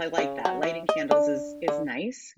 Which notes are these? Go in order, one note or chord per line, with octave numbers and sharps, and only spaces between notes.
C#3
F#3
E3
D#5
D4
D3